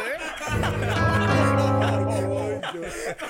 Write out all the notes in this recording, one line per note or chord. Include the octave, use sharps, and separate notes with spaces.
G#1 E2
E2 G#2 E4
C4 C#4 G4